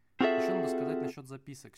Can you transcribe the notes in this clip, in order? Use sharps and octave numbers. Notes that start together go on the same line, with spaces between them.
C4 F4 F#4 G#4 A4 E5